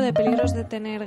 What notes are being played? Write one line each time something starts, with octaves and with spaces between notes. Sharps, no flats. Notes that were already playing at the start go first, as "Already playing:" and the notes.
Already playing: G#3
D#3
D#5
B3
F5
D#5
F#2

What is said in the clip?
de peligros de tener